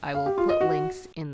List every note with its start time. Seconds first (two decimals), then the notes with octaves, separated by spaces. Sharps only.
0.15 F5
0.26 G4
0.38 F4
0.49 D#5
0.61 F#4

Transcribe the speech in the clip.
I will put links in